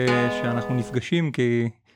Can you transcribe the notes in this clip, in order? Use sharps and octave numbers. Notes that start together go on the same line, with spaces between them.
G#3 B3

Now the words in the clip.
uh, שאנחנו נפגשים כי